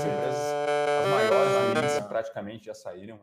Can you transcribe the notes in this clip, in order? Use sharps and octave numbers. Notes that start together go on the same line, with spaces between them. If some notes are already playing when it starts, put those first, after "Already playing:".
Already playing: D3
D3
D3
G3
A3
G3
D#3
D3